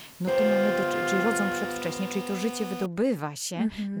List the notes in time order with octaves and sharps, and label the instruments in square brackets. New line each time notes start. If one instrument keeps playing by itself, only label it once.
[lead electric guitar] B3 G4 [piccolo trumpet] F4 [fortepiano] C5